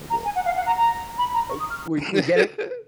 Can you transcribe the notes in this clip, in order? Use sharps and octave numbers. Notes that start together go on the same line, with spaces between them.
A#5
G#5
F#5
F5
F#5
A#5
A#5
B5
A#5
C#6
D#6
F6